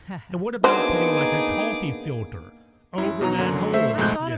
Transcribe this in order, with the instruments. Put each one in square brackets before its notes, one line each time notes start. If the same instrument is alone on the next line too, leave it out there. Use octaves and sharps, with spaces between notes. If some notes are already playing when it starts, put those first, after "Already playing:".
[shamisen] F#3 C5 [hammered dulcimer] A#3 B3 D4 [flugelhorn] D#4 [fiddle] G#4 D6
[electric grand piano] F#2 E4
B2 F#3 A#5
F#2 D3 F#3 A#3
A3 C5 E5
F2 G#2 G#3 A3 F#6 G6